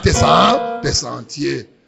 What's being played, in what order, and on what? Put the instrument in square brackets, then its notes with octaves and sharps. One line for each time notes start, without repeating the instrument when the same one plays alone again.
[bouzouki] A#3 B4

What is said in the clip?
tes, tes sentiers.